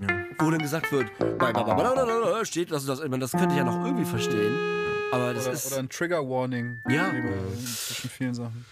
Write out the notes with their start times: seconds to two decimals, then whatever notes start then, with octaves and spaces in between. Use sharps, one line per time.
0.09 F4
0.40 D#3
0.60 F#5
0.84 A4
1.00 G4
1.21 A1
1.40 F3
1.55 G#2
1.71 F#2
1.96 D#2
2.09 F#4
3.34 F3
4.16 G#4
6.54 A6
6.85 B3 D4 D#4 G6 A#6 C#7